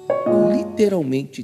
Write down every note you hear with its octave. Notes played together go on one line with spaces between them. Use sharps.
C#5
A#2 G#3 D#5